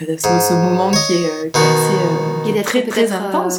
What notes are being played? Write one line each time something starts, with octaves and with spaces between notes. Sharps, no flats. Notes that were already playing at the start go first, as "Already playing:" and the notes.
G#2
C#5 D#5
B2 D#3 F#4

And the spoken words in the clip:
ce, moment qui est, qui est assez qui est très, très intense.